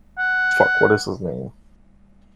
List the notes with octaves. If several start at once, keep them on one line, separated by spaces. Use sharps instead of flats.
F#5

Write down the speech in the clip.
fuck, what is his name?